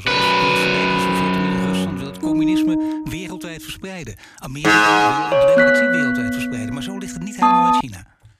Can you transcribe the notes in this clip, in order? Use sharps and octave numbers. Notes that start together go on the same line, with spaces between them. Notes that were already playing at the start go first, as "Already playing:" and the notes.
F#2 B4
D#4
G#2
C#5
B3 F#6 B6
B3 A5 D#6